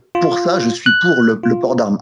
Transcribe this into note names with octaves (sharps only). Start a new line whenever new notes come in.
F4
F#6
F4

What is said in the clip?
pour ça, je suis pour le, port d'armes.